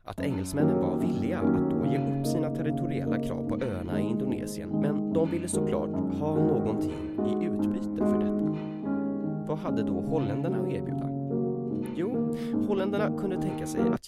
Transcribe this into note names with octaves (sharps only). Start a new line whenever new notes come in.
F#2
D#3 F#3 A#3 C#4
F#2
D#3 F#3 A#3 C#4
C#3
A#3 D#4
C#3
A#3 D#4
G#2
D#3 G#3
G#2
D#3 G#3
F#2
D#3 G#3 F#4 A#4
F#2
D#3 G#3 F#4 A#4
G#2
G#3 F#4
G#2
G#3 F#4
D#3
G#3 C#4
D#3
G#3 C#4
C#3
F#3 A#3 F#4
C#3
F#3 A#3 F#4
G#2
D#3 A#3
G#2
D#3 A#3
D#3
F#3 A#3 F#4 A#4